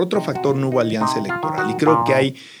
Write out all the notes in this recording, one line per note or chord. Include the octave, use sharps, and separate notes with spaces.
C3 D#4
F#4
F4
D#3
D#4
C3 D#4
F4
D#3
F#4
A#2 F4
D#4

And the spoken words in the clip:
Otro factor, no hubo alianza electoral. Y creo que hay